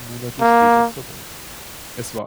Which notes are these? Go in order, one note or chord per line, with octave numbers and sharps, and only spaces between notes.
A#3